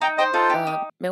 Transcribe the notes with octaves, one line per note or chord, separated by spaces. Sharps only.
D#4 G5 A#5
C5 D#5 G5
D#4 F4 A4
G4
D#4